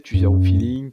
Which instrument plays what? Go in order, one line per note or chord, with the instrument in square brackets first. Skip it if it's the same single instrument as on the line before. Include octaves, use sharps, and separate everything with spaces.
[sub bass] F#2